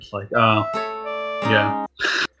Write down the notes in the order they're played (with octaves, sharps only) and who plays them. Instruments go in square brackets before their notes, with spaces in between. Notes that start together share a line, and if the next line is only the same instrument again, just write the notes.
[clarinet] E5
[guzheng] A3 A4 C#5
[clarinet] D5
[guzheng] G#3 C#4 D#4